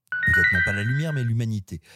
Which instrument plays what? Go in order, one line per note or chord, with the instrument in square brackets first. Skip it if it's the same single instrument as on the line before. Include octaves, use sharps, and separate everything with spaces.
[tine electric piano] F#6
A#6
F#6
B6
G6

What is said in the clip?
peut-être non pas la lumière mais l'humanité.